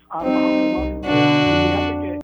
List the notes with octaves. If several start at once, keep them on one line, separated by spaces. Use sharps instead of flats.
G3 C4 D#4
C2
B2 D3 D4 F#4
F2